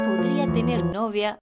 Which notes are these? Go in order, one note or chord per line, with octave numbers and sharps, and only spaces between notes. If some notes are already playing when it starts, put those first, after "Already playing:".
Already playing: A3 C#5
F3
E2
F3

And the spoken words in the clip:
podría tener novia